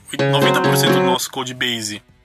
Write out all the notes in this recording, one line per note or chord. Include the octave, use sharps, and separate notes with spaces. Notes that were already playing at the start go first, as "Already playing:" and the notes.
C#3 C#5
F#3 C4 C5
C#3 C#5
F#3 C4 C#5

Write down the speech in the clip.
90% do nosso code base